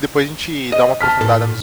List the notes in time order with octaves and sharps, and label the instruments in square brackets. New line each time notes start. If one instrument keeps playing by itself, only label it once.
[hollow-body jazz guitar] D#5
[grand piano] A5 F6 B6
[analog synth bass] A2 [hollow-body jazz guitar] A4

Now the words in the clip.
depois a gente dá uma aprofundada nos